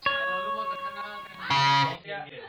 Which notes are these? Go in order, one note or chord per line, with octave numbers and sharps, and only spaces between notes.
C#5
C#3